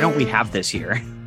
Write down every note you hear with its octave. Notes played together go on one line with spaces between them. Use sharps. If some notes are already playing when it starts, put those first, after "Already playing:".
Already playing: A3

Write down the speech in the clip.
don't we have this here?